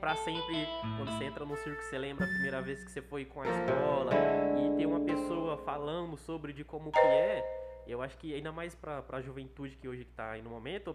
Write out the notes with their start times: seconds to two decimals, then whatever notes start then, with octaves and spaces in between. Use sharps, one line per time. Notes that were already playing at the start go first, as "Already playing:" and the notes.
0.09 A4
0.35 B4
0.54 E4
0.84 A2
1.07 E4
1.50 A4
2.20 F#3 A6
3.45 F3 A#3 A4 A#4
3.68 C3
4.11 D3 G#3 A3 E4
5.09 C4
6.94 B4 C5 D#5 G5 A#5